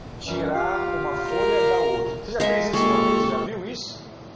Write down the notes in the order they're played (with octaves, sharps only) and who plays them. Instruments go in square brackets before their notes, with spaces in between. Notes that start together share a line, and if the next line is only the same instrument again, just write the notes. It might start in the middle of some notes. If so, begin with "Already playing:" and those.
[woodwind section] F#2 E3 G3
F4 G4 F5
[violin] A#4
[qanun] G#3 E5 [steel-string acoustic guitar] D#4 F4
[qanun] G#3 [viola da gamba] A#3 F4 A4 [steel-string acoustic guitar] G4 G#5 [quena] C#6